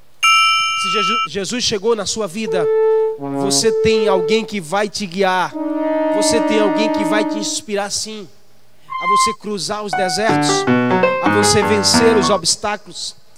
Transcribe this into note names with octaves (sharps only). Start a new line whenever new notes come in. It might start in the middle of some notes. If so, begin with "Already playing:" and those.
E6 D7 F7
A4
C#3
A4
D4 D#4
C6
F#5
D3
G4
B2
F#3
C5
G#2
G#4
G2
E2
C#6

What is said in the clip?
Se Jesus chegou na sua vida, você tem alguém que vai te guiar, você tem alguém que vai te inspirar sim, a você cruzar os desertos, a você vencer os obstáculos,